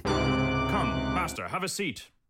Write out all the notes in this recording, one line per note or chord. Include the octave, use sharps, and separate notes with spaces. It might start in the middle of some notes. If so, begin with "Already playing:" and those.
C#2 G#2 C3 D6 F#6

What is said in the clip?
Come, master, have a seat.